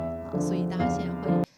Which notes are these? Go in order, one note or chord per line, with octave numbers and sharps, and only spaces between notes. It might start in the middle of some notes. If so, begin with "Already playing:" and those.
Already playing: E2 E5
D3 F3
E2 F5
D3 F3